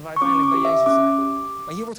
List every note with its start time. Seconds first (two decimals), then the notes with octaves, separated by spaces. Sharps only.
0.16 C#6
0.22 C#4 D6
0.43 D6
0.54 G4
0.65 E5
0.86 C#4 D6
1.18 G4